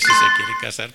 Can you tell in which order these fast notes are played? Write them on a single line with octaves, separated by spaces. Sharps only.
C7 F#6 A6 C6